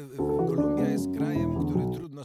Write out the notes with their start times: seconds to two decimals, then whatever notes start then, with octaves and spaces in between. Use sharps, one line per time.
0.18 D2 A4
0.29 A4
0.38 E3 F#4
0.43 C#3
0.48 G#4
0.58 D2 D4
0.77 C#3 G#3 B3
0.97 F#2
1.16 D3 A3
1.35 E1 E4
1.55 E2 D3
1.75 B1